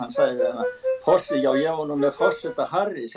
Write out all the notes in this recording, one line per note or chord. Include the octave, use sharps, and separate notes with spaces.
C#5
C5
B4
C5
D#5
D5
C#5
G#4
A#4
B4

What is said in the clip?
hann sagði hérna, Fossi, já ég var nú með Fossetta Harris